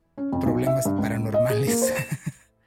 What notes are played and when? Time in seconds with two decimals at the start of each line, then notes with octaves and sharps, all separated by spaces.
0.18 C#4
0.33 F2
0.46 B1
0.67 E5
0.85 G2
0.98 C#2
1.34 D#5
1.50 G#4
1.67 A#3
1.82 C5
1.96 E7